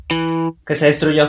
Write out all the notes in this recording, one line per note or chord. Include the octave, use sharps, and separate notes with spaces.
E3